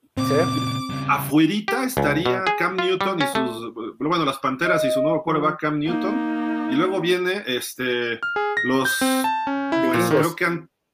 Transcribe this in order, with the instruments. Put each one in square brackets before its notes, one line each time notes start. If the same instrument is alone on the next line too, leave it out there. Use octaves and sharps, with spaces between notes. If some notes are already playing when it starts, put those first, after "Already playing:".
[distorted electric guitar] A#2 C#3 [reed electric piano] C4 [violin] D6
[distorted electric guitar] C#3 G3
[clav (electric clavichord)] G4
C#2
B2
G#4
F4
G3
C#4
A3
[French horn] D#5
F3
[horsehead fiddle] A#3 D#4
[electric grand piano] F6
G#4
A#6
G6
C4
A5
C#4
E4
A#2
D#3